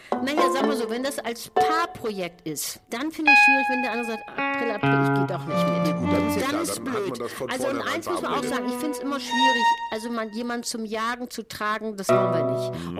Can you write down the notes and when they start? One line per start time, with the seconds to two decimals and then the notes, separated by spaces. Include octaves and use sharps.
0.12 B3
0.37 F4 B4 C5
0.60 A3 A4
1.56 A4 F#5
3.27 G#5
4.38 C#4
4.83 C#3
5.48 F3 D5
6.00 F#2 D4
8.18 B3
9.31 A#5
12.09 B2 G3 E5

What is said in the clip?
Naja, sagen wir so, wenn das als Paarprojekt ist, dann finde ich schwierig, wenn der andere sagt, April, April, ich gehe doch nicht mit. Nee, gut, dann ist ja klar, dann hat man das von also und eins muss man auch sagen, ich finde es immer schwierig, also man jemand zum Jagen zu tragen, das wollen wir nicht. Mhm.